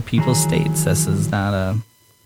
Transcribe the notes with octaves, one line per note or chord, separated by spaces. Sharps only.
D#3 E3 F#3 G#4 A#5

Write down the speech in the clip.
people's states. This is not a,